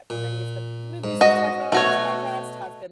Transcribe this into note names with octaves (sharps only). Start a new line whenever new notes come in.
A#2
G#2
F#4 D#5
B2 A3 F#4 C#5